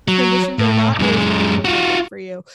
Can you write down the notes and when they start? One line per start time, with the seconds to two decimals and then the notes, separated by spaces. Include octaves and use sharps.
0.08 F#3
0.59 A2
1.00 F#2 G#3
1.65 F4 F#4